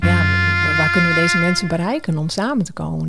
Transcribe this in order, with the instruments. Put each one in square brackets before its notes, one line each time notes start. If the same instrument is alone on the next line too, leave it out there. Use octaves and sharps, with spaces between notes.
[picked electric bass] F#2 [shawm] F4